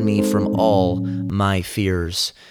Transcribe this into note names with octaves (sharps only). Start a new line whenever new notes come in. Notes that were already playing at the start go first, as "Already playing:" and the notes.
Already playing: G#3 C4 D#4 A4 C5
G#3 C4 D#4 A4 C5
A2 F#3 C#4
A2 F#3 C#4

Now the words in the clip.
me from all my fears.